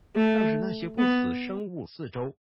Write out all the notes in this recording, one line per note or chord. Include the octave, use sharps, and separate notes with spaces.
A3
B3